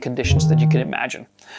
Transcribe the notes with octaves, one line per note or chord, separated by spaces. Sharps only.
F2
C#3
D#3